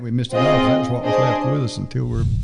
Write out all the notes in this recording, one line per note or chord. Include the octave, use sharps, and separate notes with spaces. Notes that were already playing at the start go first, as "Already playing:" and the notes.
C4 F4 G#4 D#5
D4 G#4 C5 D#5